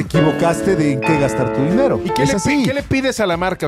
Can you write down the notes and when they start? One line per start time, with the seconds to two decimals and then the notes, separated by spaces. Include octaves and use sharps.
0.14 E1 D3 C#5
0.54 A2
1.02 B1 A5 D#7
1.71 F3
2.09 A4